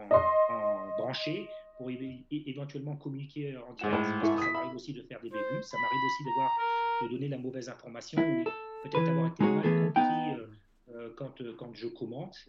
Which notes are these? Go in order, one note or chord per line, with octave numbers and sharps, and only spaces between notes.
D#5 C6
G#2 F#5 E7
A2
E4 A4 C#6
D#6 B6
E5 B5
C5
B5
A#5
A#4
E4
A4
E3 B4
G#3 D#4 F#4 G#4 C#5
E3 A3 B3 G#4 A4
B3 D#4 G5